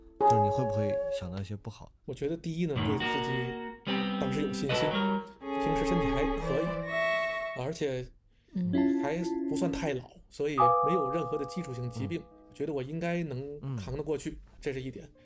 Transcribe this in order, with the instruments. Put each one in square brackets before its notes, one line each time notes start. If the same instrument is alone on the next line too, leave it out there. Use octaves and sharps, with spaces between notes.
[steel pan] G#4 [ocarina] C#5
[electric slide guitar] F#2 A2 D#3
A#3 F#4
G3 B3 C4 G4
F#3 F#4 A4 B4 D#5
F#3 G3 A#4
[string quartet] C#4 G#4 A4
E3 C5 D5
E5 C#6 A#6
[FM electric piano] C#4 E4 F4 A5
[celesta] B4 F5 G#5 D6 D#6